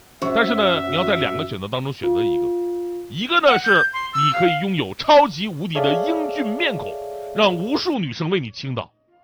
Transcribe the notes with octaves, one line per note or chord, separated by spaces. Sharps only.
F#2 F#4 C5 E5 C#6
F4
F#5
G6
C6
E6
F5
G#4 A4 C#5 D5 E5 F5